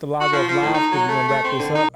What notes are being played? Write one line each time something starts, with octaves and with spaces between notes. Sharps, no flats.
F#4
F3
F3
A2
D#4
F#3
A3
A3
C4
D3
D#4